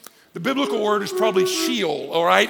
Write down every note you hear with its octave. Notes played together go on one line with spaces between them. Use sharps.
G#4
G4
F#4
F#4
E4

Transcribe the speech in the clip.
the biblical word is probably Sheol, all right?